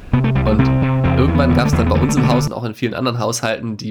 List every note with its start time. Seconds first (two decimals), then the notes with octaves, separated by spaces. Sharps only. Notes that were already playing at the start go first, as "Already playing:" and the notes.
0.13 C3 B3
0.24 A3
0.35 C2 G3
0.46 A3
0.59 C3 C4
0.82 C3
1.04 E2 C4
1.27 E2
1.35 B3
1.49 D3
1.65 A3
1.73 E2 B3
1.79 A3
1.86 B3
1.95 D3 A3
2.02 B3
2.09 A3
2.17 D3 B3
2.23 A3
2.32 B3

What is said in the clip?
Und irgendwann gab es dann bei uns im Haus und auch in vielen anderen Haushalten die